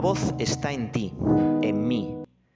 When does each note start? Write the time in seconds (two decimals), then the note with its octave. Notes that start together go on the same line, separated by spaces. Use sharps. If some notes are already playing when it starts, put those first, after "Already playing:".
Already playing: D2 C3 D#3 G#3 C4
1.25 D#3 G#3 B3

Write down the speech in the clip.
voz está en ti, en mí.